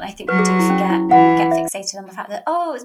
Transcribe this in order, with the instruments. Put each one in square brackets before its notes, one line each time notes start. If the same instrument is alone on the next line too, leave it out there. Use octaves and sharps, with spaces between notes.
[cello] F#3 [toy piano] B4
[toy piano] G#4
F#4
E4
C#4
E4
[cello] E3 [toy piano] F#5
[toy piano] E5